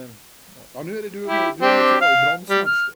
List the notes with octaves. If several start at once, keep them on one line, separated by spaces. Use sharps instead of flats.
E4 G4
C4 D4 G4
F5
G3
F6